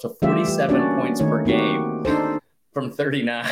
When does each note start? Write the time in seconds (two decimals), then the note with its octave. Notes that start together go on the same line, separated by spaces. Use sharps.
0.22 E3 G3 A3 F4 G4 E5
0.48 G4
0.69 A#3 C#4 D4 F#4 C#5 D5
1.20 D#3 A3 D#4 C#5
1.45 A#3 C4 D#4 F#4 G4
2.05 D4 D#4 A4 C5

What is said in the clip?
to 47 points per game from 39.